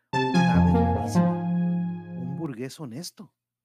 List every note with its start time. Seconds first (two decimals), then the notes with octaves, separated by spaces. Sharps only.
0.13 C3 A5
0.34 F3 G#5
0.54 F2
0.74 A#3
0.95 G#2
1.15 F3